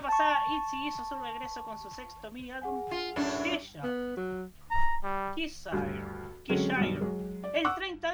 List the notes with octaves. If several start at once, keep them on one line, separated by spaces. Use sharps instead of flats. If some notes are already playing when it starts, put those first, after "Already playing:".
A5 C#6
G#4 F#5 G#5
F4
F#2 A2 D4
B3
F#3
A#5
G3
D2 G2
D3 F#3 G#3 C4 C#4
B1 G2
F#3 G#3
D5
F#5 C#6 D6 E6 F#6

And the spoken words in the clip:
pasada, Itzy hizo su regreso con su sexto mini álbum. Kishire, Kishire, el 30